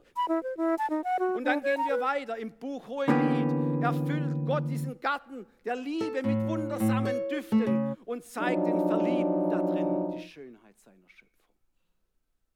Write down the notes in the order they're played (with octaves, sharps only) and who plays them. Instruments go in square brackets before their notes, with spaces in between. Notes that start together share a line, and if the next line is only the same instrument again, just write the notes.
[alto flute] B5
E4
C5
E4
A5
D#4
F#5
F#4
D4
C#5
A#5
B4
[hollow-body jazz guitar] D3 E3 A#3 B3 C#4 G4
[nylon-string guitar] A4
A2
A2
C#5
A3
C#3
[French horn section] F3 F#3 D4 D#4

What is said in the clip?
Und dann gehen wir weiter. Im Buch Hohelied erfüllt Gott diesen Garten der Liebe mit wundersamen Düften und zeigt den Verliebten da drin die Schönheit seiner Schöpfung.